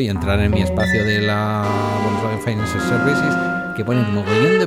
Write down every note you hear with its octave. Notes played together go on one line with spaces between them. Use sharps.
E2
F#3
A6 B6
D2 G#3 A#3 G4 B5
G#1 F2 G#4
F3 F#3 F5
G#3
A4